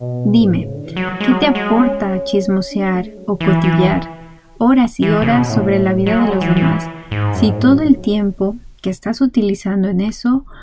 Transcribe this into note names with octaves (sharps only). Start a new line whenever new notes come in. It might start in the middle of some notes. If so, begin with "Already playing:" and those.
Already playing: B2
G#2
A2
C#3
D3
E3
F#3
G#3
F#3
G#3
C#4
D4
C#4
A3
G#3
F#3
E3
E3
E3
B2
C#3
B2
A2
F#3
G#3
F#3
E3
E3
G#2
F#2
G#2
A2
F#3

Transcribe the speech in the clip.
Dime, ¿qué te aporta chismosear o cotillar horas y horas sobre la vida de los demás si todo el tiempo que estás utilizando en eso